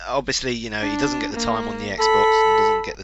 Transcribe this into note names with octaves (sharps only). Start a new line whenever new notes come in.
D4
A#3
A4 B5